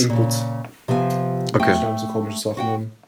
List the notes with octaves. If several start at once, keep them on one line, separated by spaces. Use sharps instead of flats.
A#2 C#3
C3 F3 B3 D5 G#5
A3 G5
F#4 F#5 G5